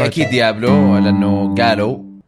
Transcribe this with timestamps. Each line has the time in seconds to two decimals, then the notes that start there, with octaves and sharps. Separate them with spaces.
0.20 E5
0.67 G2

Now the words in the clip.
أكيد Diablo لأنه قالوا